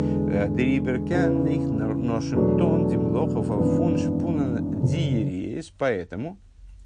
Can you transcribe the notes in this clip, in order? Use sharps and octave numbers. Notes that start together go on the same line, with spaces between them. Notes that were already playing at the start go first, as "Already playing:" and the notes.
Already playing: E2 D3 G#3
E2 C#3 E3
E2 B2 F#3 A3 D4
G#1 F#2 E3 B3 D4
F#1 F#2 D3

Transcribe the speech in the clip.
Э, Дриберкенных ношим тон димлохов фун шпунан диериес, поэтому